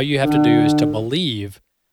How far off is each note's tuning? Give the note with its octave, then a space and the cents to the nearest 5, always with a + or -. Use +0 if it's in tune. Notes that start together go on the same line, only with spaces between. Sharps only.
D3 +40